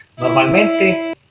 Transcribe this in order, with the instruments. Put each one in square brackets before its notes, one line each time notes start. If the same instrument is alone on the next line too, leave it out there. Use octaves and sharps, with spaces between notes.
[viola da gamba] E4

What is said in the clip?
Normalmente